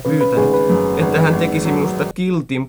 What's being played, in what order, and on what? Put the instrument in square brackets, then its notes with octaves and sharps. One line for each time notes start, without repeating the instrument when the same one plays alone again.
[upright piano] C#3 [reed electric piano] B4
[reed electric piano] B4
[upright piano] G#1 [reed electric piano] G#4
[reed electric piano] B4
[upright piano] F#2
G#1
G#1
F#3